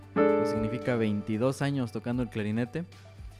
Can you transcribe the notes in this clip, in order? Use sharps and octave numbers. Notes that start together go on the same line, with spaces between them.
G#3 D4 A4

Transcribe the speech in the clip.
eso significa 22 años tocando el clarinete.